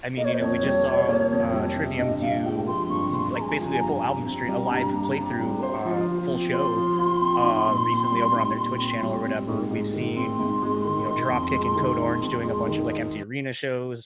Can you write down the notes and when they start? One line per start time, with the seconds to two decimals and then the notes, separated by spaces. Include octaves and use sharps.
0.17 A#3 D#5
0.25 C#5
0.33 C5
0.40 F2 C#5
0.63 G3
0.85 C3
1.08 A#3
1.31 F2
1.53 G3
1.76 C3
1.99 G2 D#5
2.22 G2 F5
2.44 G#3 G5
2.67 F3 C6
2.90 G2 C#6
3.12 G2 C6
3.35 G#3 A#5
3.42 G#5
3.49 A#5
3.58 F3 G#5
3.80 G2 A#5
3.93 G#5
4.03 G2 A#5
4.26 C4
4.49 G3
4.71 G2
4.94 G2
5.16 C4
5.39 G3
5.63 C5
5.85 F3
6.08 F4
6.30 C4
6.53 C5 C6
6.76 F3
6.99 F4
7.21 C4
7.44 D#4
7.66 A#2
7.89 C4
8.12 G3
8.35 D#4
8.58 A#2
8.80 C4
9.03 G3
9.26 C4
9.48 G#2
9.71 G#3
9.93 D#3
10.16 C4 C6
10.39 G#2
10.63 G#3
10.84 D#3
11.07 D#4
11.30 F2
11.53 G#3
11.76 D#3
11.98 D#4
12.21 F2
12.43 G#3
12.66 D#3
12.89 D#5